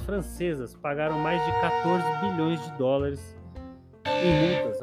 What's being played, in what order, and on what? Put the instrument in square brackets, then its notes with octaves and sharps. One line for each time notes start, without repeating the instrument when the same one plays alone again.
[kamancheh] A#4 F#5
[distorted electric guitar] C#2 A5 [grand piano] D4 [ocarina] C5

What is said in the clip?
francesas pagaram mais de 14 bilhões de dólares em multas